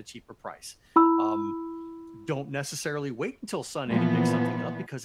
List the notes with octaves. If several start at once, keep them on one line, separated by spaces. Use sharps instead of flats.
E4 B5 E6
A#2 E3 F3 B3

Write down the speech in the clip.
a cheaper price. Um, don't necessarily wait until Sunday to pick something up because